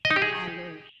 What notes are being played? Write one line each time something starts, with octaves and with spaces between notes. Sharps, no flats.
D#5
D#4
G4
G#4